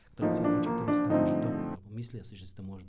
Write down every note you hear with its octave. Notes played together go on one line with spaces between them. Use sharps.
A1 A2 F3 A#3 D#4
D4
A#3
D4
D3 F3 A3 C4 D#4